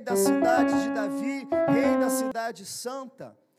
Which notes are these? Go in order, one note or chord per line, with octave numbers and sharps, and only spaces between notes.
G3
C#4
E4
C#4
C#4
E4
C#4
C4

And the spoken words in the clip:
da cidade de Davi, rei da cidade santa,